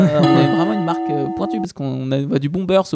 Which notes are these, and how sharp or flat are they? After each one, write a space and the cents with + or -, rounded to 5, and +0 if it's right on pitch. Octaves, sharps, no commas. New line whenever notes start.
E4 +0 F#5 +0